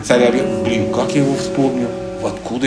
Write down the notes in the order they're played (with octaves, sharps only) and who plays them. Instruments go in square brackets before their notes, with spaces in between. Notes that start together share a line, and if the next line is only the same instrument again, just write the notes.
[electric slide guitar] A2 F#3 G3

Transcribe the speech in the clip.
царя Блин, как я его вспомнил? Откуда